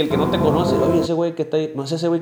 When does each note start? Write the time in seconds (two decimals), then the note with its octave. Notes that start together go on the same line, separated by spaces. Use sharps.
0.10 F#1 E2 B2
0.39 G2 D3 G3 C4 G4
0.67 G1 F#2 F#3 C4 E4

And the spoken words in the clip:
el que no te conoce, oye, ese güey que está ahí, no es ese güey